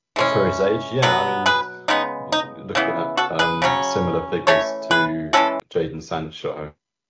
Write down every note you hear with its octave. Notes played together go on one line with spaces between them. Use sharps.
E3 G#3 C#4
B2 F#3 B3
G#4 B4
C#3 G#3 B3 D#4
D#4
C#3 E3 B3
F#4 A4
G#4 B4
C#3 F#3 C#4
E3 A3 C#4 A4 C#5
G#4 B4
E3 G#3 C#4 F#4 A4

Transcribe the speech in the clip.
For his age, yeah, I mean, looking at um, similar figures to Jaden Sancho.